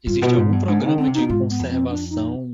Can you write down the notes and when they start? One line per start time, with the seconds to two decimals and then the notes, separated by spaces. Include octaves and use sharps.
0.07 G2 F4
0.22 B2
0.28 F4
0.37 G#2
0.48 G2 B3
0.68 G#2 D4
0.84 D#3 D#4
0.98 D3 C4
1.07 C3
1.14 B2 D#4
1.28 G#2 F4
1.49 B3
1.59 F2
1.70 C4
1.90 D4
2.10 D#4